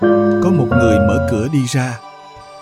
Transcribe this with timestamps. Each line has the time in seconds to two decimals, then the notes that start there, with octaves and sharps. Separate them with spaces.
0.01 G#2 G#3 F4 D5 G6
0.70 F2 C3 A#3 C#5 F5 F6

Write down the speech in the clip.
Có một người mở cửa đi ra.